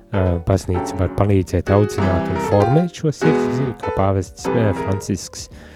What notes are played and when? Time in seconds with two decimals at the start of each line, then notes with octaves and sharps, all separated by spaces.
0.14 A4 B4
0.74 D2 C#3 F#3 G4 A4
1.67 F#4 G#4
1.98 C2 C3 E3 G3
2.36 A#4
2.44 A4
2.51 G#4
2.60 F4 G4
3.21 E2 B2 G#3 B3 F#4 G#4
3.83 A4 B4
4.45 F2 C3 E3 G3 A4 B4
4.76 G#4 A#4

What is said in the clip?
Baznīca var palīdzēt audzināt un formēt šo sirdsapziņu, kā pāvests Francisks